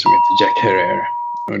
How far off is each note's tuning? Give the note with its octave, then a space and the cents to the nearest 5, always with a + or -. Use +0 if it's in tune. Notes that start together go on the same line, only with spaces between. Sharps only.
A#5 +45